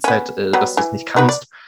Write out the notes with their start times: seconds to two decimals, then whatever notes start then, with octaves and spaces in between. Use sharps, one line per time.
0.04 B3 C#4
0.53 F#3 G3 B3
0.77 E3
1.16 B3 D#4 B4
1.29 D5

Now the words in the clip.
Zeit, äh, dass du es nicht kannst.